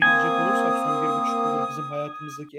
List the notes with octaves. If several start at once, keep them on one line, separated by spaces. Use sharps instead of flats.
A#3 C4 G#5 D#6